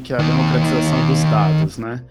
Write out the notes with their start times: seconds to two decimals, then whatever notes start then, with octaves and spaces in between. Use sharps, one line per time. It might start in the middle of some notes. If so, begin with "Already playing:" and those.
0.19 D#2 D#3